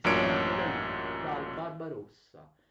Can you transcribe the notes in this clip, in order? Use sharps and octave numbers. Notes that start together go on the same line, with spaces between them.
A1 F#2 A#2 D4 C#5 D7